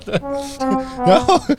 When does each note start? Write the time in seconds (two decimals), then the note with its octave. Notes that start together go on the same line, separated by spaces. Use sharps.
0.22 C#4
0.60 C4
0.98 B3